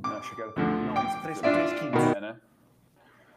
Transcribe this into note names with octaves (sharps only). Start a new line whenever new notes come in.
D6
D2 D3 F3
G5 D6
D4 F4 D5 E5
B2 D#3